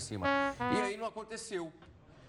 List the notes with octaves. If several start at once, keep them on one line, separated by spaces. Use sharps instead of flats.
C#4
B3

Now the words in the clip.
cima. E aí não aconteceu.